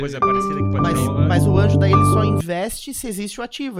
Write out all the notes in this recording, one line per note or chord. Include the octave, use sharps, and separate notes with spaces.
G3 D6
G3
G2
G1 D6
G1
G1
D3
G2
D3
G1 D6
G2